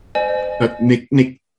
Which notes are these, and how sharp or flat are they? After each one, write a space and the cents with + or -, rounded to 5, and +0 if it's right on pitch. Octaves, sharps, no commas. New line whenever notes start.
C5 -30 D#5 -45 G#5 +25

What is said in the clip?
but Nick Nick